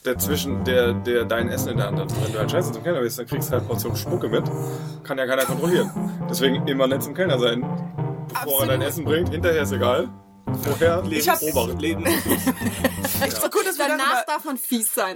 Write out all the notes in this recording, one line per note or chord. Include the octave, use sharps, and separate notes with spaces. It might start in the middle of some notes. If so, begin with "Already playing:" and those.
F2
G2
F2
G2
F2
G2
G2
G2
F2 G#2
G#2 C3
C3 D#3
C3 D#3
A#2
G#2 C3
A#2 D3
D3
C3 D#3
G#2 C3
G2 A#2
G#2 C3
A#2 D3
D3
C3 D#3
D3 F3
F3
D#3 G3
F3 G#3
D3 F3
F3
C3 D#3
A#2 D3
C3 D#3
D3 F3
C3 D#3
A#2
G#2 C3
G2 A#2
F2 G#2
F2
G2
G#2 C3
G2 A#2
F2 G#2
G2
F2
F2
G2
F2
G2
F2 G#2
G2 A#2
F2
G2
F2 G#2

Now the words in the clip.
der zwischen, der, der dein Essen in der Hand hat. Und wenn du halt scheiße zum Kellner bist, dann kriegst du halt Portion Spucke mit. Kann ja keiner kontrollieren. Deswegen immer nett zum Kellner sein. Bevor er dein Absolut. Essen bringt, hinterher ist egal. Vorher, Lebens, hab- Obacht. Echt so gut, dass wir danach darf man fies sein.